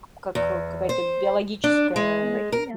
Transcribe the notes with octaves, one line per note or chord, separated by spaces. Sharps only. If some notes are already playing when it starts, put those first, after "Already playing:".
E2
C5
D4
G#3
A#4